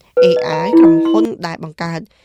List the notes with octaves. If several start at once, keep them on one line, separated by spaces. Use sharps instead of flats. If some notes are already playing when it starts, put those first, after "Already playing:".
B4
D#5
A#5
E4
D#5
C6